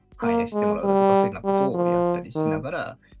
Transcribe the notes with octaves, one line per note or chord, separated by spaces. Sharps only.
A#3
G#3
G3
G3
F3
D#3